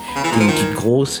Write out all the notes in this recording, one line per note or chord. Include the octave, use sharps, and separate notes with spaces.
C#3
E3
A#2
F3
D#3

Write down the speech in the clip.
t'es une petite grosse.